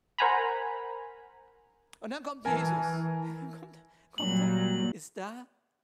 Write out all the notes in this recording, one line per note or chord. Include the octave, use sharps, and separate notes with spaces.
A#4 C5 F#5 G#5 A#5 B5
E3 A#4 G#5 A5
A#2 F#3 G3 F#7